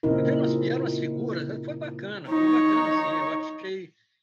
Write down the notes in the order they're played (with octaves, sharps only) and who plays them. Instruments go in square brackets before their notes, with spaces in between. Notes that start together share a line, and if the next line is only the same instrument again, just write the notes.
[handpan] A#2 C#3 C4 D#4 E4 A#4
[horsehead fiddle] D#4 C#5